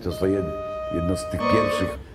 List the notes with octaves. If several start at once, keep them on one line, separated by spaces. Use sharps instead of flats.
D#5
A#3 B4 C5 D5 C#6 D#6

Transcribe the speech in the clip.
To jest jedno z tych pierwszych